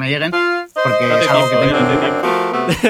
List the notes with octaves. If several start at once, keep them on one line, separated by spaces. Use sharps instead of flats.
F4
C5 D#5
F#2 C4 D4
F3 A3 F#4 A#4
C3 A3 B3 F#4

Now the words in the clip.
me lleguen, porque date es algo tiempo, que eh, date tiempo.